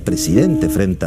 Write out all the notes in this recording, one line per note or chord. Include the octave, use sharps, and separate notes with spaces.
D#4
D#4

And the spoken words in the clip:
presidente frente